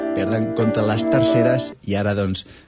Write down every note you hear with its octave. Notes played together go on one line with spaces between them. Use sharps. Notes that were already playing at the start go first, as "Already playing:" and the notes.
Already playing: A#3 D4 E4 G4 D5
A#3
D4 G4 D5
A#3 E4
D4 G4 D5